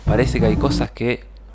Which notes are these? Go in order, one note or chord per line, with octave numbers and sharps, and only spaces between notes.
G#1 F2 D3 D#3
B1 B2
G1 E3 G3
D#1 B1 D4
G#1 F3 D4